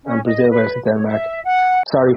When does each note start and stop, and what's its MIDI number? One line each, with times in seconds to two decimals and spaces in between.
0.04 0.19 61
0.26 0.46 75
0.50 0.78 71
0.92 1.04 73
1.06 1.40 76
1.44 1.81 78